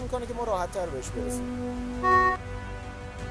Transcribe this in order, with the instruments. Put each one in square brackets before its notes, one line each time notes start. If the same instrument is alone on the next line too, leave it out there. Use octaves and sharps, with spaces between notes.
[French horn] B3
[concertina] F#4